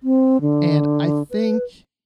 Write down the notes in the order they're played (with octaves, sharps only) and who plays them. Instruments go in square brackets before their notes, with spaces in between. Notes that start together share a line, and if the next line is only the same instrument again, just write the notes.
[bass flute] C4
D3
B4